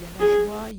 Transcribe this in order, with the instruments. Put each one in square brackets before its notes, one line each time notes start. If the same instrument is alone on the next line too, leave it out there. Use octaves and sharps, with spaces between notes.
[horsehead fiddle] G#4